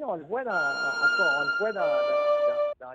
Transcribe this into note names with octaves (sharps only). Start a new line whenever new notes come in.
F6
D5